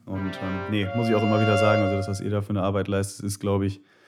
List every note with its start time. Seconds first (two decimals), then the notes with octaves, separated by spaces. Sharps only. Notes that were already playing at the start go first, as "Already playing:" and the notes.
0.15 C3 G3
0.83 C#5 F5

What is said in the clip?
Und ähm, nee, muss ich auch immer wieder sagen, also das, was ihr da für eine Arbeit leistet, ist, glaube ich,